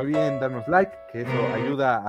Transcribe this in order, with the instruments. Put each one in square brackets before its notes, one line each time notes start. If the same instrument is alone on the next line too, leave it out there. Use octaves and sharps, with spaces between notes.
[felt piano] C#5 E5
[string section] C3 B3 A#4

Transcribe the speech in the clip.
olviden darnos like, que eso ayuda